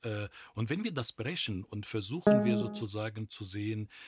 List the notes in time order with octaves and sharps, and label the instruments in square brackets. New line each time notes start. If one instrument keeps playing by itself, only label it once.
[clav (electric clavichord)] G#3